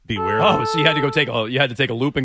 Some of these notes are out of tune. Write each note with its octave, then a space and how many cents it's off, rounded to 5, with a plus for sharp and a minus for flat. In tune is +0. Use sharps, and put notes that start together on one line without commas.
A4 +0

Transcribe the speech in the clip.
Beware. Oh, so you had to go take a you had to take a loop and